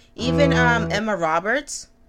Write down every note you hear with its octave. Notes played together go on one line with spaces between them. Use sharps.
E2 E3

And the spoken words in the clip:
Even um Emma Roberts,